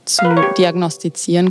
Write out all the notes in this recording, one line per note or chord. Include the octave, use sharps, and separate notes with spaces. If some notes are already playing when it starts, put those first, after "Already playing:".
F5
B4
A#4
C#5
G4